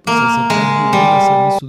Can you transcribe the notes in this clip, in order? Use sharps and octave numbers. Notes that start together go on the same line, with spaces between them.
A#3
G#3
G3